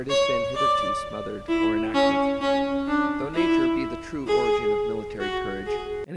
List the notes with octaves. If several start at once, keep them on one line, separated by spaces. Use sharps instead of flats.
C#5
D5
E4
C#4
C#4
D4
E4
G#4
F#4
G#4